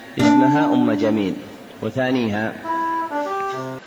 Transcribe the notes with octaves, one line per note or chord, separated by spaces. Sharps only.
D4
E4
D4
G4
C3